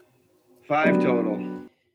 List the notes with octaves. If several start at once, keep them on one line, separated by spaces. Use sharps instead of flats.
D3 F#3 B3 F#4 G4 D5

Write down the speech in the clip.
Five total,